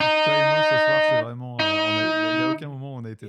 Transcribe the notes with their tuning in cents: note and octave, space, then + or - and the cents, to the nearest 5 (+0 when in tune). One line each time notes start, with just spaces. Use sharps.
D#4 -10
D#4 +30